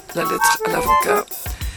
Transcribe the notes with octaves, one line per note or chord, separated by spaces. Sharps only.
C#6 E6
A5 A#5 C#6 G6
A4
B4 G5
D5 A5 C6
G#4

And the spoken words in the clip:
la lettre à l'avocat